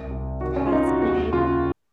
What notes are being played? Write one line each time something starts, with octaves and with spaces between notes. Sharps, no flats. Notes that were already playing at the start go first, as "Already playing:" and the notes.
Already playing: C2
C3
D#3 F#4
C#4
F4
D#3 D#4
F#4
D#2 F#4
C#3 F4